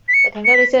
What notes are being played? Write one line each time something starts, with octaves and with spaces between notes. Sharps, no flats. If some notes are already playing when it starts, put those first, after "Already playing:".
B6
C#7
C#7
B6